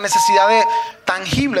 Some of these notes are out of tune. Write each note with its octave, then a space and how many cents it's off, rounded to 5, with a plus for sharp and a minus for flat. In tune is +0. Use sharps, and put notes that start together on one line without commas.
A#5 -10